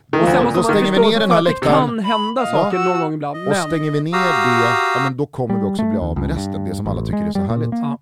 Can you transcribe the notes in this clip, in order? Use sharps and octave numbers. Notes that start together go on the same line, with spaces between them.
D#3
D2
A#2
D#6
D#3
A#4
C#4
D6
C5
C3
B5
D#5 F5
F#4 E6
D#5
F#4 G4 F5 A#5 D#6 E6
G3
A3
D#2
C#2
G2
A1
G#3
G3
A#2
A#3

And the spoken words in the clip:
Då, och sen måste då man stänger vi ner den här att det läktaren. kan hända saker någon gång ibland. Och Men stänger vi ner det, ja men då kommer vi också bli av med resten, det som alla tycker är så härligt Ja.